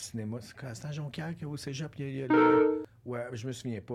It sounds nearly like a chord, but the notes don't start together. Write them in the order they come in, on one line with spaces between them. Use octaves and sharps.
D#4 A#4 A4